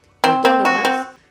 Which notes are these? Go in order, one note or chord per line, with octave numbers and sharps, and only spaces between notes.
C4
C4
F#4
C4